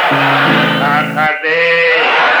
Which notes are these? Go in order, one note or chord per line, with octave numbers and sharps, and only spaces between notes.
C#3
E3 A3 C4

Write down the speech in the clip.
အာခတေ